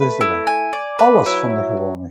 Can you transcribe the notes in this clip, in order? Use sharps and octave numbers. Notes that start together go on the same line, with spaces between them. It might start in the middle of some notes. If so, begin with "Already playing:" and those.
Already playing: A3 B4
E4
G#5
D5
B4
G#3
F#3 E4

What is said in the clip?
is de weg. Alles van de gewone